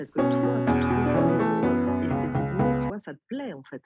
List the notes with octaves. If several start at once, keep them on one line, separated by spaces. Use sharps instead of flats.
B2 C#4
B2
E2
B2
D4
E3 C#4
B3
E3 A3
F#2 B3
F#2
C#2
C#2
C#2 B3